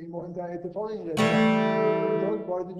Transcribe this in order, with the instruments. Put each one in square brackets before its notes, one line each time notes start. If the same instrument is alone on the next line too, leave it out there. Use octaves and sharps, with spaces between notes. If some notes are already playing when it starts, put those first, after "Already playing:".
[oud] E3 G3 A3 [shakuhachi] A4